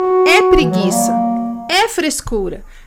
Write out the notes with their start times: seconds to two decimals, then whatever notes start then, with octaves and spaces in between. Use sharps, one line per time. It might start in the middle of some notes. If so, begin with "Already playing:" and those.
Already playing: F#4
0.60 E3
0.71 F#3
0.81 G3
0.92 A#3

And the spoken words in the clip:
é preguiça, é frescura,